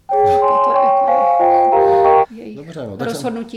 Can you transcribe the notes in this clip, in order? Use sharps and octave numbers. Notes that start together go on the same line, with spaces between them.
G#4 C#5 G5
C#5 G#5 C6
C#5 G5 C#6
C5 F5 G#5 C#6
F4 C5 D#5 G5
G4 A#4 F5 A#5
A#4 D#5 G5 A#5 C#6